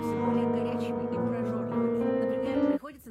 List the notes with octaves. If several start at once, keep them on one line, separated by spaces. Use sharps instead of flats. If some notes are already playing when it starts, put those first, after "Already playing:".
Already playing: G#2 D#3 A#3
B3
A#3
A3
A#3
B3
A#2 F3 B3
A3
A#3
C4
C#4
D4